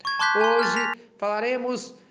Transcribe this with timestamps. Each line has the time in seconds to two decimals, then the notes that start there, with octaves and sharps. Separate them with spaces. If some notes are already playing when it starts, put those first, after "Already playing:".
0.05 C#6 G#6
0.19 A5 C6 D6 F#6 G6 B6
0.41 G#5 C6
0.59 F6 A6
0.76 A#6 B6 F7